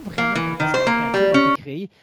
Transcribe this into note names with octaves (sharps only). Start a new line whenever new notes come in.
A#3
E3
D#3
C5
A#3
G3
C#4